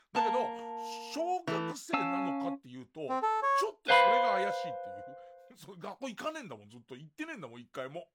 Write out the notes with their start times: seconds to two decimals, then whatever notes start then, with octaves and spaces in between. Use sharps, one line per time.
0.15 A#3 A5
1.47 E3 A3
1.93 C#4 F5 G#5 A5 E6
3.09 C4
3.23 A4
3.43 C#5
3.88 B4 C5 F5 A#5 B5